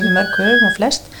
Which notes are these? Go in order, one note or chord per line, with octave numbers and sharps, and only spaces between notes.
G#6
F#6
G6
G#6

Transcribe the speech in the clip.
og við mörgum og flest